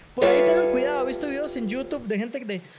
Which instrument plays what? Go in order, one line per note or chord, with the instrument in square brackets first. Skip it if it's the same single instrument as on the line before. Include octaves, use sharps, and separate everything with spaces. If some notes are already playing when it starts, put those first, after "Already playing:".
[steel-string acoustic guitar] G3 F4 A4 B4 C#5 E5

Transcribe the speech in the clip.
Por ahí tengan cuidado, he visto videos en YouTube de gente de